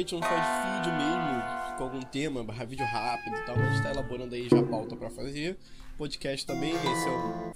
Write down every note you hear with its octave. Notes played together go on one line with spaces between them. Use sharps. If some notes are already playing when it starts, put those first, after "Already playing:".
A3 B3 F4 D#5 F#5
G#5
A4
A2 C#3 A4
C#3 B3 D#4 F4 A#4 B4
E3 E4 F#4 F5
C#2 F3 F5
F2 E3 F#4 B5
F2
A3 F4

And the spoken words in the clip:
a gente não faz vídeo mesmo com algum tema, vídeo rápido e tal, mas a gente tá elaborando aí já a pauta pra fazer. Podcast também, esse é o